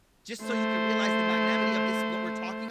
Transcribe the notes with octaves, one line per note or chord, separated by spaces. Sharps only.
A3 C5